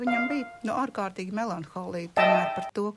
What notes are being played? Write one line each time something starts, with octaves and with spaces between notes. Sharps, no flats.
F5
D#5 E5 G5 A5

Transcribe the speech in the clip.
viņam bija nu, ārkārtīgi melanholija tomēr par to,